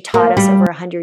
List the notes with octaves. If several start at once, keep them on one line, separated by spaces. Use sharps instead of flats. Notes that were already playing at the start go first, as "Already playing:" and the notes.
A#3
G3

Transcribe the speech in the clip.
taught us over 100